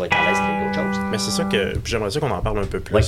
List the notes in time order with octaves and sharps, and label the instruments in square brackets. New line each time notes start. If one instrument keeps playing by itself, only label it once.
[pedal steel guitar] G3 B4 G#5 B5